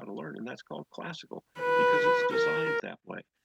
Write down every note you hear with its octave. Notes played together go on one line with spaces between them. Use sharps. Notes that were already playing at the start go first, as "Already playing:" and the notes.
B4
A#4